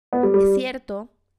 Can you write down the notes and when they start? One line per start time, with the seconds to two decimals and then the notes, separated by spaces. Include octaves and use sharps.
0.13 B3
0.23 G3
0.34 G3